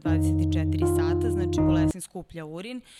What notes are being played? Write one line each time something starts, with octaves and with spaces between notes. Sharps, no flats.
F2 D#3 D#4
F4
G1 F2 D#3 D#4